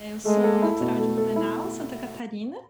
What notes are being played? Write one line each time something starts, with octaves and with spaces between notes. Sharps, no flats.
G#3 A3
A4
E4
B2
A3
A4
E4